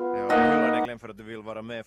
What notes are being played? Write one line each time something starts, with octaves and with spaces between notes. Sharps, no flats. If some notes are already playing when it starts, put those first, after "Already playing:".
Already playing: B3 F4
A#3 D#4 D#5 F#5